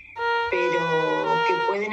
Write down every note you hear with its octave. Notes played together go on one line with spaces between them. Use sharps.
A#4
B4
A#4